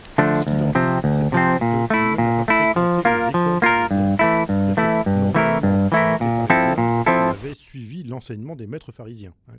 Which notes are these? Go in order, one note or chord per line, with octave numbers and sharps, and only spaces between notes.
D3 F3 A3 D4
D2
C3 F3 C4
D2
C3 F3 C4
A#2
A3 E4
A#2
A3 E4
F3
A#3 F4 A#4
F3
A#3 F4 A#4
G2
E3 A3 E4
G2
E3 A3 E4
G2
E3 A3 E4 A#4
G2
E3 A3 E4 A#4
A#2
F3 C4 E4 A4
A#2
F3 C4 E4 A4